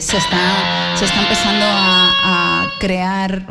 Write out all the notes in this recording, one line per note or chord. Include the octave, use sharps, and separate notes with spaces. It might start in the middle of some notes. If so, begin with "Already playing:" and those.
F#2 B5
F2
F4 A4
C#5